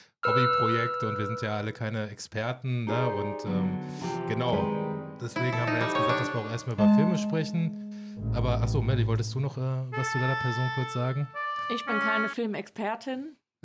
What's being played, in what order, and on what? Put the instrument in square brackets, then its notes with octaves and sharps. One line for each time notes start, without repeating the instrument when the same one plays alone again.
[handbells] B4 E6 F6
[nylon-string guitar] D#4 G4 G#4 A#4 C5 D5
D3 F#3 B3
C3 E3 F3 G4
D#3 G3 G#3 C4 G#4 B4
[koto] E4
A4
D#4
G3
C#5
D4
[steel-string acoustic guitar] G#3 A5
[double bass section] A1
[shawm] A4
D5
C#4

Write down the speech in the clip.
Hobbyprojekt und wir sind ja alle keine Experten. Ne? Und ähm, genau, deswegen haben wir jetzt gesagt, dass wir auch erstmal über Filme sprechen. Aber achso, Melly, wolltest du noch äh, was zu deiner Person kurz sagen? Ich bin keine Filmexpertin.